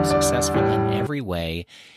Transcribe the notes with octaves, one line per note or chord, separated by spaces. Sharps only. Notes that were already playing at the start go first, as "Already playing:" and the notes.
Already playing: E2 D3 G3 D5
D5
A2 G3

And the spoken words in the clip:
Successful in every way